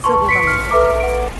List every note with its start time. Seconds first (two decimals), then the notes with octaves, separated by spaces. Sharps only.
0.04 B4 A5 C6 C#6
0.29 B6 C#7 D7
0.47 F6
0.71 A4 B4 E5 A#5 D6
1.00 F#5 D7